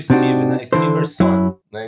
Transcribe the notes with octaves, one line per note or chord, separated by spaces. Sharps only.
C3 C4 D4 D#4 F#4
D3 E3 A4 C5
F#2 F#3 E4